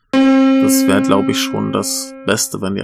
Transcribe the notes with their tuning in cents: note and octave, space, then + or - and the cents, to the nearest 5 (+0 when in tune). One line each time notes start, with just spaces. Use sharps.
C4 +35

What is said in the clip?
Das wäre, glaube ich, schon das Beste, wenn die